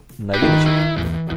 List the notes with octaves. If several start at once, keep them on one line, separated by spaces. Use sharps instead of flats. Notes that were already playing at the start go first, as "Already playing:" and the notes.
D#3